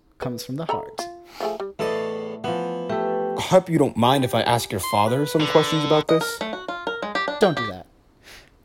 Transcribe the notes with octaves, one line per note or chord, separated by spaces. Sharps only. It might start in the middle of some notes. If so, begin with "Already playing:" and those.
B4
A4 A#5 B5
F4
F3 A3 G#4
G3
E2 A2 A3 D5 D#5 A5
E3 F3 B3
A3 G4 A4 B4 G5
G4
C6
B4
D3
D#5
A#4
A3
F#4
F4
A#4
G#3
G4
D4
G5
G4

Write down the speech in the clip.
comes from the heart. I hope you don't mind if I ask your father some questions about this. Don't do that.